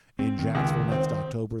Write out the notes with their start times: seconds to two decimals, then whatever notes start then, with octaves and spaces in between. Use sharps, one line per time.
0.19 C4
0.39 D#3
0.55 C#2
0.92 C4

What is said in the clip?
in Jacksonville next October.